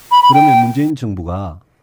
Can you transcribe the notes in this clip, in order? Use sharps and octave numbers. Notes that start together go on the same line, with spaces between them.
B5
B5
G5